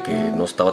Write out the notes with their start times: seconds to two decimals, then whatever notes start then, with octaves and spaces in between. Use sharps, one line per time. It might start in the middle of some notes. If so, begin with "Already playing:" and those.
Already playing: F#4
0.08 A3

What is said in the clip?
que no estaba